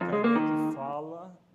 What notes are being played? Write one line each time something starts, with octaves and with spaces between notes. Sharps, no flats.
F2
G#3
A#3
D#3